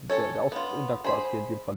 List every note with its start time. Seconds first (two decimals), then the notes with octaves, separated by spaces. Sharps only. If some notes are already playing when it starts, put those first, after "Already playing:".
0.10 C#4 A4 C#5
0.52 B3 F4
1.04 G#4 C5 B5